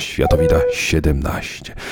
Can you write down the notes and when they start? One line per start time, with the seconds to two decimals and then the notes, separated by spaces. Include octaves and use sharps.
0.25 F#5
0.31 C5
0.36 B4